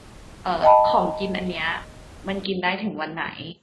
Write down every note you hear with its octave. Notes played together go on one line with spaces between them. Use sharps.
D#5 G5 A5 B5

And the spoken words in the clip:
เอ่อของกินอันเนี้ยมันกินได้ถึงวันไหน